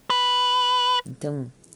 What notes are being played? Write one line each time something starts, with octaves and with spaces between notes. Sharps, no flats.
B4